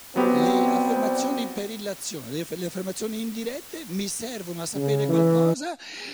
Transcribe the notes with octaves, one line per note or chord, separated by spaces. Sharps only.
F#3 B3 C4 G4
C#3
E3